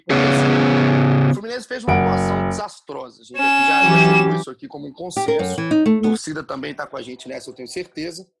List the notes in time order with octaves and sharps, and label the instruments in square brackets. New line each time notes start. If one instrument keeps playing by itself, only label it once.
[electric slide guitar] C#3 B3 C#4 G#4
[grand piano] F#1 F#5 D7
[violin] C#4 E7
[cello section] E3 F#3 G4
[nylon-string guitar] G4
A#4
F#2
E3
D#4
A3
B3